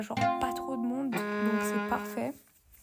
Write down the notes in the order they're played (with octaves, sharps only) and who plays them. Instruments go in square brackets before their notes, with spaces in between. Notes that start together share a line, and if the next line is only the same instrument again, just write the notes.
[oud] C4 F4
[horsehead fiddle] G#3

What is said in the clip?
genre pas trop de monde, donc c'est parfait.